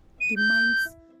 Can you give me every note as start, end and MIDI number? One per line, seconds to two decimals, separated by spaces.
0.21 0.34 99
0.36 0.84 91